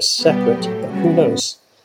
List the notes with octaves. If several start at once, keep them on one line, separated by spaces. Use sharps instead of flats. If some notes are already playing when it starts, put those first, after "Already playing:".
B2 G3 B3 G4
A2 F#3 A3
C#3 G3 B3 F#4